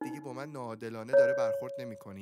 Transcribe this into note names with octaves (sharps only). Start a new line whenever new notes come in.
D#4
C#5